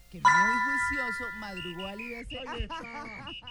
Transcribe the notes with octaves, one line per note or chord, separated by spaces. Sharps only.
B5 F6 A6 B6